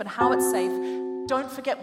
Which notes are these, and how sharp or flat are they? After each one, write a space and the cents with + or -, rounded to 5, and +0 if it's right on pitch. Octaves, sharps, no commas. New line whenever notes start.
C4 +0 F#4 +0 A5 +0